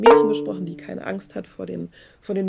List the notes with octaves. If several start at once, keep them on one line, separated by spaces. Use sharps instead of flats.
D3 A#4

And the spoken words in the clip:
Mädchen gesprochen, die keine Angst hat vor den, vor den